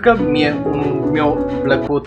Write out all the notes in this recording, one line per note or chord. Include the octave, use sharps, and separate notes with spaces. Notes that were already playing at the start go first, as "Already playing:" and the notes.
B2
B3 D4
A2 E3
C#4
B2 G#4
F#4
E4
B2 B3 D4
B3
B2 C#4
B3
B2 E4 G#4